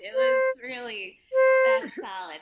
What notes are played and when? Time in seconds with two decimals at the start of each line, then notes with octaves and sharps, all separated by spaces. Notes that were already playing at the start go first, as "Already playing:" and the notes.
0.14 C5
1.33 C5